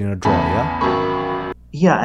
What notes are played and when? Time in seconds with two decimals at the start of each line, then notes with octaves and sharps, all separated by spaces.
0.24 E2 C#3 E3 A3 A5 B5
0.81 G#1 F#2 D#3 B5 C#6